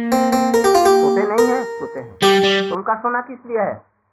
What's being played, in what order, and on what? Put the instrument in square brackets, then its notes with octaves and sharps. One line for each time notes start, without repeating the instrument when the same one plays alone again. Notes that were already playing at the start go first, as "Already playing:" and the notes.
Already playing: [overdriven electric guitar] A#3
[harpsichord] C4
C4
A#4
G4
F4
G4
A#4
[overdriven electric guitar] G3 [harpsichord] G4
[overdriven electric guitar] G3